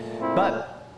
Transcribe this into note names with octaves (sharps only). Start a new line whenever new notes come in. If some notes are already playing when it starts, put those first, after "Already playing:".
Already playing: A#2 A3
C4 E4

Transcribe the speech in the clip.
But